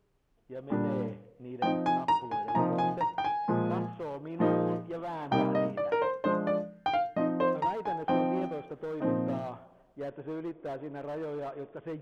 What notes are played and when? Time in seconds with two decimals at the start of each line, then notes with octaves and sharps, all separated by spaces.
0.70 A#2 G3 D4
1.62 F3 C4 D#4 G5
1.86 G#5
2.08 A#5
2.31 G#5
2.48 G#5
2.54 C3 F3 A#3 D#4 A#5
2.78 G#5
3.01 A#5
3.18 G5
3.24 G#5
3.48 A#2 F3 G#3
4.39 A#2 F3 A#3 D#4
5.31 C3 G3 A#3 D#4 G5
5.55 D#5
5.77 D5
5.92 A#4
6.02 C5
6.24 F3 G#3 D4 C5
6.47 D5
6.86 G5
6.93 F5
7.16 F3 C4 D#4 D#5
7.40 C5
7.62 A#5
7.85 G#5
8.08 F3 C4 D#4 G5
9.00 A#2 F3 C4 D#4